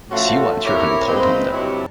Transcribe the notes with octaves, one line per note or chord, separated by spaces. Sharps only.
F3 A3 C#4 F4 F#4 A4
C4 E4 G4 A#4 C#5
G#3 A#3 C4 D#4 B4 C5
G2 C3 F#3 E4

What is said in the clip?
洗碗却是很头疼的。